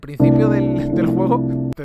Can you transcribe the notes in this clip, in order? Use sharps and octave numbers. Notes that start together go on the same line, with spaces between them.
C2 C3 A3 D4
C2 C3 F3 A3